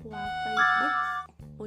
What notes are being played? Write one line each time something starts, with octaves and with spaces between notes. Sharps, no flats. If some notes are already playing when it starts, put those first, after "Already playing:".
F#5
D6 E6 F6 G#6 A6